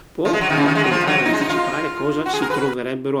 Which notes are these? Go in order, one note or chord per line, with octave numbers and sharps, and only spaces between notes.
F3
G#3
F#3
D#3
C#3
D#3
G#3
F#3
F3
F#3
D#4
G#3
D#4
F4
F#4
G#4
A#4
B4